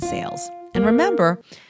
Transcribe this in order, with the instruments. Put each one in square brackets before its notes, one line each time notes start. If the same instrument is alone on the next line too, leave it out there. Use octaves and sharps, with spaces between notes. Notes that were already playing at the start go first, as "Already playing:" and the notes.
[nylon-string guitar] F4
A#3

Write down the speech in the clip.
sales. And remember,